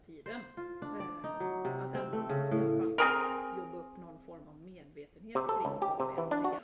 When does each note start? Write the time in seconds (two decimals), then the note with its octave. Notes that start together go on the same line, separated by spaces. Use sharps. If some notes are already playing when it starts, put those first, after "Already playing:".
0.26 C5
0.57 F4
0.82 D4
1.00 D5
1.24 D#4
1.40 F#3
1.65 C3
1.95 C4
2.13 A3
2.29 C#3
2.51 A2
2.98 C4 G#4 A#4
5.35 C3
5.49 A4
5.65 C#2
5.82 G4
6.00 C3
6.18 E3
6.31 D4
6.44 F#4